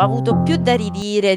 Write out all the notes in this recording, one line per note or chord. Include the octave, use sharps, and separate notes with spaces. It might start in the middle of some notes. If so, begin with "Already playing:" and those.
Already playing: C3
F2